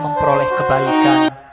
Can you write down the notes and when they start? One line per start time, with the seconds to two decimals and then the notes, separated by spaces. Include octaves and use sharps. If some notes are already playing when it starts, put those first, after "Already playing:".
Already playing: D4
0.16 C5
0.51 F#4
0.86 D#4 G5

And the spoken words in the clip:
memperoleh kebaikan,